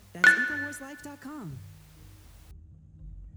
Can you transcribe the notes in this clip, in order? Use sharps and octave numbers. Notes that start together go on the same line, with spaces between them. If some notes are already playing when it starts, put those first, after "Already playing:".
F#6 A6